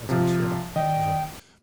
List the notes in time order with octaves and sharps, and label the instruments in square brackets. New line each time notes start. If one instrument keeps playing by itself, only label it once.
[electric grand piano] C3 F3
[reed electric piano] D#3 D5 [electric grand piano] D#5 [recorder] G5